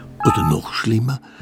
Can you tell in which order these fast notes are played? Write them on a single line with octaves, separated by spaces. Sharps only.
G#5 E6 D#6 A5